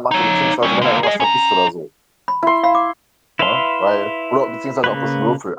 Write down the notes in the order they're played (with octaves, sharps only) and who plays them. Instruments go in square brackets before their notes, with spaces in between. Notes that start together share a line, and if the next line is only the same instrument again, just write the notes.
[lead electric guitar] D#4 C#5
G3 C#4
D3 A#3
G#4 D#5
C#4 A#5
[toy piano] B5
[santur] E4 C6
[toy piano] F5 B5
D6
[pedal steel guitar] E4 B4 E5 F5 C6
C#3 A#3 B4